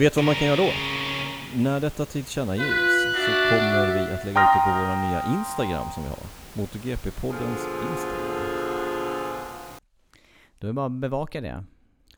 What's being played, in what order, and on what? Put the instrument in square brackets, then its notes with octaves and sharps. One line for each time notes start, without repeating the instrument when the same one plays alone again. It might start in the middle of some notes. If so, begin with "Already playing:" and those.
[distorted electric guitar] C#3 A#4
[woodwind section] F4 [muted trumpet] B4 [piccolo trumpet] F#6
[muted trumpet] D4 [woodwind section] F#4 E5
[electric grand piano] G5 A#5 C6 D#6 F6 A#6
[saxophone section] B2 D3 F3 F4 G#4 A4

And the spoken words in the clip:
Vet du vad man kan göra då? När detta tillkännages så kommer vi att lägga ut det på våra nya Instagram som vi har. MotoGP-poddens Instagram. Då är det bara att bevaka det.